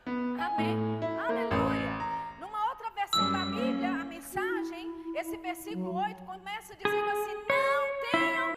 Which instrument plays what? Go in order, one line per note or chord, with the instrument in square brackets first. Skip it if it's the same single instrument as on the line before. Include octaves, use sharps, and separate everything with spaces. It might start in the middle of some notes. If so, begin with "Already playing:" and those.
[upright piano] B3
G#5
A2
E4
A#3
A1
A#5
[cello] F#2 G3 [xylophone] E6
[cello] A#3 C#4
[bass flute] F#4
E4
F#3
[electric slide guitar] G#4
C#5
E4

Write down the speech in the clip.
Amém? Aleluia. Numa outra versão da Bíblia, a mensagem, esse versículo 8 começa dizendo assim: Não tenham